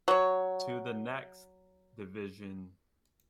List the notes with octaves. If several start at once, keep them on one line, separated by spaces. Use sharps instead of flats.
F#3 C#5